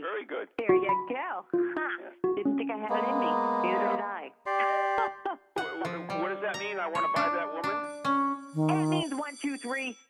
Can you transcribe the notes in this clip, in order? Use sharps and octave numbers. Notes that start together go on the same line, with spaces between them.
F#4
B5
F4
F#4
C#4
G#3 A#3 B3
G4 D5 C6
F#5
F3
G3
A#5
C#5
D4
D4
C#4
D#3